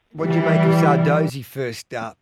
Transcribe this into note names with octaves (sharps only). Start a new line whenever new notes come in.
E3 G3